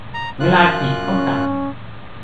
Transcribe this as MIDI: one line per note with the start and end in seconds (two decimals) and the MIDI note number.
0.14 0.30 82
0.40 1.45 42
0.40 1.45 65
0.40 1.45 90
1.07 1.72 61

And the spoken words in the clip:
เวลาจิตเขาตัด